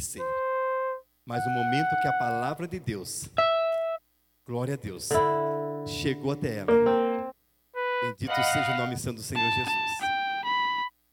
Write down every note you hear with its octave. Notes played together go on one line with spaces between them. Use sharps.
C5
F#5
E5
D3 E4
A#3
C4
B4
D#5 F5 F#5 B5
A5
A5
G5
B5